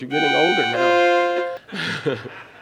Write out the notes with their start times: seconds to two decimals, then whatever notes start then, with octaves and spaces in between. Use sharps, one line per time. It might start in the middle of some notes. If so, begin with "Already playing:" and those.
0.11 F#5 G5
0.75 F4 C5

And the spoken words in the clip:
you're getting older now.